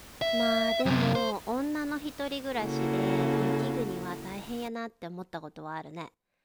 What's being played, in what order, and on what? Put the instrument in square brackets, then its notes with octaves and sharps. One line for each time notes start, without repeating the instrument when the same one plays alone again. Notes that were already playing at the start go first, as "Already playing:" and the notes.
[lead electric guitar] E5
F#2 C3
C5
[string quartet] C#3 A#3 E4 F#4 A4